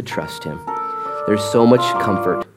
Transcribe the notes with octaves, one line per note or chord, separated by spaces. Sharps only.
A#4
A4 A#4
D5
E4
F4
G2 A#4 C#6 D6